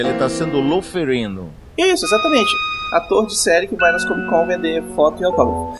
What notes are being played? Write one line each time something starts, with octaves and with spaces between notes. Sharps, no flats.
E3 A#3 C4
D#6
F#3 A#3 F#6 E7 F#7
E2 B4 A5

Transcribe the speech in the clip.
Ele tá sendo o Luferino. Isso, exatamente. Ator de série que vai nas Comic Con vender foto e autógrafo.